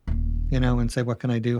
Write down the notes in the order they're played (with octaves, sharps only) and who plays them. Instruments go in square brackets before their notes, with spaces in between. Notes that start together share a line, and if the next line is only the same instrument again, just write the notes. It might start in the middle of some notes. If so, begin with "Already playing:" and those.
[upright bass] D#1 A#3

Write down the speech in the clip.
You know, and say, "What can I do?